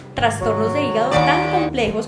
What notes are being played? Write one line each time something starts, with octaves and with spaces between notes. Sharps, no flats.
F#3
D#2 D5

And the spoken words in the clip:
trastornos de hígado tan complejos